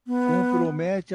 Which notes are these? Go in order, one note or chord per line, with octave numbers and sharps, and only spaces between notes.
B3